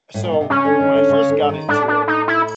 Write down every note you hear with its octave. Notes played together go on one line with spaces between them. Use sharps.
A2
A#2
B2
C3
C#3 C#4
D3
D#3
D3
C#3
D3
D3
D#3
A2 D4
D4
D#4
E4